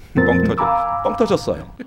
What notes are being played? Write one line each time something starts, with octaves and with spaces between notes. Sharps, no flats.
F2 B2 F3 C4 A#4 A6
F5 G#5 A#5 B5 D6 E6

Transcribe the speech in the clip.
뻥 터졌죠. 뻥 터졌어요.